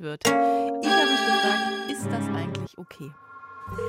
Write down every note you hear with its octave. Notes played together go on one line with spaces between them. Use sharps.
A#3 C#4
A3 G4 G#6
G#2 C#3 G3